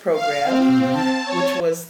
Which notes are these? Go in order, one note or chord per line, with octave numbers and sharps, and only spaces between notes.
F5
C4
A5
C#5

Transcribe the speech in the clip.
program, which was